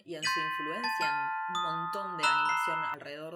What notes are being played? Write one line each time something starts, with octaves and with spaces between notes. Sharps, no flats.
C6 G6 A6 B6 D#7 F#7
A5 A6
A5 F6
D#6
A#5 B5 E6 F#6 E7 G7
B5 C7